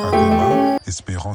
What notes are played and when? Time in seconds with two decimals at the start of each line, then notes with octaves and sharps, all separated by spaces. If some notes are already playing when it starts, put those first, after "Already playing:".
Already playing: G#3
0.12 A3 G4
0.31 A3
0.41 G4
0.51 C#4